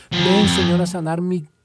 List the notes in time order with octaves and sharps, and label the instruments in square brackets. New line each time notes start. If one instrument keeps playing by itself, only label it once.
[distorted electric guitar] F2
F2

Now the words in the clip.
Ven, Señor, a sanar mi